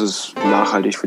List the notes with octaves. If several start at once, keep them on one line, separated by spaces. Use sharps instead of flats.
C4 D4 A4 B4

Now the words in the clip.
es nachhaltig für